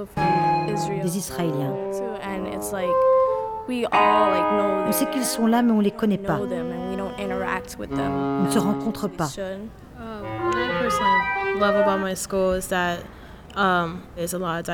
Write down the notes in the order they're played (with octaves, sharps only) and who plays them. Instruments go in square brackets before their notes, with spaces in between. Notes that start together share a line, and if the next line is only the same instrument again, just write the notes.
[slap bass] D#3 F3 [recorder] G#5
[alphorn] C3
G3
G#2
C5
A4
[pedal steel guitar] D#4 G#4 F#5 A#5 B5
[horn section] B3
C#3
[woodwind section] A2
F4
B4
F3
G#4
B5
G5
G4
D#5
D4
D#4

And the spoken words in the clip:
des israéliens. On sait qu'ils sont là, mais on ne les connaît pas. On ne se rencontre pas. Um,